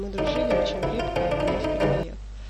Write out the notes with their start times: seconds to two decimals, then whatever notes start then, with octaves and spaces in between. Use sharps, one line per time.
0.18 A2 D#4
0.27 D4
0.36 D#4
0.51 F3 G#3 D4
0.83 B1 E4
1.00 F4
1.16 A2 F3 C#4
1.32 D4
1.40 D#4
1.48 F2 E4
1.64 D#4
1.80 C#3 E3 G3 D#4